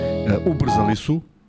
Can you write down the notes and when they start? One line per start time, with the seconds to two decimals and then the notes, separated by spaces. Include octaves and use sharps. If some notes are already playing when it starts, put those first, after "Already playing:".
Already playing: E1 E2 E3 G#3 C#5
0.68 E1 E3 G#3 G#5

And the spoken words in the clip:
uh, ubrzali su,